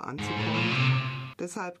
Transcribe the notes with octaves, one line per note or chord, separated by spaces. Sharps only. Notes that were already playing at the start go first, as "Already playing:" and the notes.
G#2
A2
A#2
C3